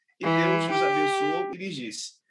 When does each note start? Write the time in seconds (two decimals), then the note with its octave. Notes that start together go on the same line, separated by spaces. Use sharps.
0.23 E3
0.71 G4